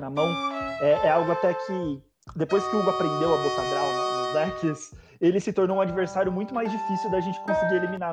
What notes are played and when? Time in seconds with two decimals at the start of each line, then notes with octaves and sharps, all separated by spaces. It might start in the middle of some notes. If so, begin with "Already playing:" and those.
0.16 C#4 D6
0.53 E5
0.93 A4 C5
2.51 F#4 D#5
5.70 G3
6.65 A5
7.48 D#4